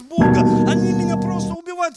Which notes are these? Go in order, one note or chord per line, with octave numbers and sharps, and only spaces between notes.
D#1 D#2 B2 A#3 A5 G#6